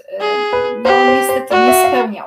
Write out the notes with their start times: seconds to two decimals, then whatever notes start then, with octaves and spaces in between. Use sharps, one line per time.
0.21 G#4
0.53 B4
0.85 G4 C5
1.08 C5
1.29 C5
1.50 F#4 D5
1.68 E5
1.84 F5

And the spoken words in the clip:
y, no niestety nie spełnia